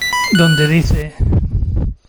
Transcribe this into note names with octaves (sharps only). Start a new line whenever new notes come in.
B6
B5
C7
F#6